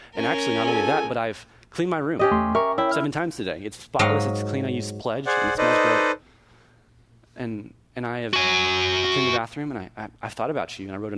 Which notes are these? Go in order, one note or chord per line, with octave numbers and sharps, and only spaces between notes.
C#4 A#4
F4 G#4 A4 G#5
C#4 G4 D#5
E2 A3 C6
A#4 E5 A#5 C#6
E4 C#5 E5 G5
F6
G#2 F#3 D#5 F5
G#4 C5 D5 F#5
D#4 A4 B4 C5 D5 D#5
F#4 G#5